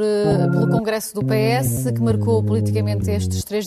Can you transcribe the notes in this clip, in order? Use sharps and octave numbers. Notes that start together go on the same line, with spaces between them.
D#3
C#3 F3
C3
A#2
C3
A#2
G#2
F#2